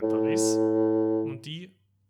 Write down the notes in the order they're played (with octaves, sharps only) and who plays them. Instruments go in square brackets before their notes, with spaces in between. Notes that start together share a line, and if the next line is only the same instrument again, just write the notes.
[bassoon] A2